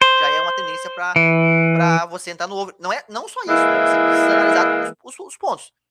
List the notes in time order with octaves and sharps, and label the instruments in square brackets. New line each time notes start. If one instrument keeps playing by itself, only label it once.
[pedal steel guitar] C5
E3
[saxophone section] E3 G#3 A#3 E4